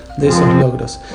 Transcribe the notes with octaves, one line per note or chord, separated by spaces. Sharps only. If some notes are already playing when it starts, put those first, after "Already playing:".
F2 F3 G#3 C4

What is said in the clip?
de esos logros.